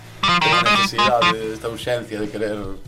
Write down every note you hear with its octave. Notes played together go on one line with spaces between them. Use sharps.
G3
F3
D#3
F3
G#3
G3
G#3
F3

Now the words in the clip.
por unha necesidade, esta urxencia de querer